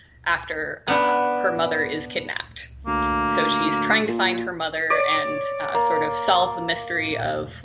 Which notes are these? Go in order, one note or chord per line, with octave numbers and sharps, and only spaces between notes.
B3 D4 B4
D2 A#3
A#2
C#5 D5
A#3